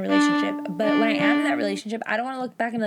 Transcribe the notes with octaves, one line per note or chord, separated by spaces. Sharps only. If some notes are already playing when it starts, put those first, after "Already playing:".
D4
D4
D4